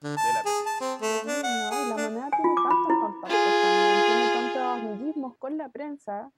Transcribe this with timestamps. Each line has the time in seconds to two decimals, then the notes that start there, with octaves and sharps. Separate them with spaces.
0.04 D3
0.17 A5
0.46 G#4
0.66 A5
0.81 C4
1.01 A3
1.26 D4
1.43 F#5
1.71 G#4
1.97 D4
2.33 G#5
2.44 F4
2.57 D6
2.70 B5
2.90 E4
3.27 F4 G#4